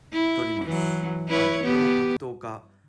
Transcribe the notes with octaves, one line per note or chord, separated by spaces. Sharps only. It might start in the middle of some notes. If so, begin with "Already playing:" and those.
E4
E3 F#3
E4 B4 C#5
B3 G4